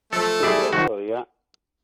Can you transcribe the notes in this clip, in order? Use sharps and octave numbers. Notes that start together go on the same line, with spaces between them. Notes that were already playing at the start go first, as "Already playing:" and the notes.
F3 A3 A4
G3 E4 G#4 D5 E5
D#3 F3 F#4